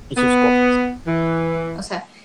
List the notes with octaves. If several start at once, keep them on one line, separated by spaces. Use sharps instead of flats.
B3
E3